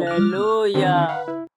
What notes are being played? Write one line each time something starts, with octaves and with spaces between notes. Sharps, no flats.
D6 F6 F#6
D3 D#3 C4 D4
B4 F5 F#5
E4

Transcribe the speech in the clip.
mismo.